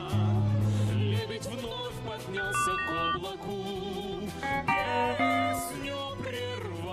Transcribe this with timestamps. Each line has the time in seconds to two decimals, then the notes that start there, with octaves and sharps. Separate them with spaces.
0.12 G#2
2.37 F#6
2.54 D6
2.78 A#6
3.04 G7
4.43 C#4
4.68 G4 A#5
4.85 B3
5.19 C4 F5 D#6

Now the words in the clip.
Лебедь вновь поднялся к облаку,